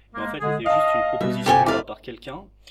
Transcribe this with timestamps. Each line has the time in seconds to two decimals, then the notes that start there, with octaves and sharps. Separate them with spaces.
0.15 G#3 A#3
0.40 D3 G#3 G#4
0.66 D#5 F5 A5
1.21 B2 G3 E5
1.46 G1 C3 C4 G4 A4 G#5
1.66 F1 E4 D5 F5 D6